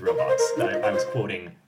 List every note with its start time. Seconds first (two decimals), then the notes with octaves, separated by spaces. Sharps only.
0.06 A#4
0.17 D#5
0.28 C5
0.39 A#4
0.56 D#4
0.60 F4
0.72 D#5
0.83 C5
0.93 C5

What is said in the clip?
robots. That I, I was quoting